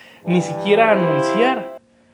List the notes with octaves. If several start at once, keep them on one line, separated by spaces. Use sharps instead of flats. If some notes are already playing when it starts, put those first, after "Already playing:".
G2 E3 G3
F3 C4 E4 G4 C5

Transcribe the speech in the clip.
ni siquiera anunciar